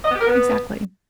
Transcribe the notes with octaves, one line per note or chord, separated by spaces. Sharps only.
D#5
B3
G4
A#4
B3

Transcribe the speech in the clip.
Exactly.